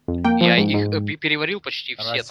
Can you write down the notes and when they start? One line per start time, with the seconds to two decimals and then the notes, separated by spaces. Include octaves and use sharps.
0.08 F2
0.24 A#3 G5
0.41 F3
0.58 G#2
0.74 G#2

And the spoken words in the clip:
Я их э, переварил почти все Расист.